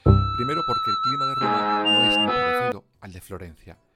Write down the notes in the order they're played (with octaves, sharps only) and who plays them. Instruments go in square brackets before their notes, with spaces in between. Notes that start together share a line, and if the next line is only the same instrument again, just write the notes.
[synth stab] C2 G2 [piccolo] E6
[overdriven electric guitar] G#2
[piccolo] F7
[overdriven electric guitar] B3 [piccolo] E6